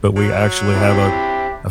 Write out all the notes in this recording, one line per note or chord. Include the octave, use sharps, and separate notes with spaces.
F#3
C4 D4 E4 G4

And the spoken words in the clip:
but we actually have a, a